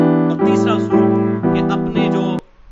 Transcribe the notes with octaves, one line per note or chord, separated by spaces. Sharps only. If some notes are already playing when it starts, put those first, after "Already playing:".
Already playing: E3 B3 D4 G4
A2 G3 E4 G4
A2 G3 E4 G4
E3 G3 B3 G4
E3 G3 B3 G4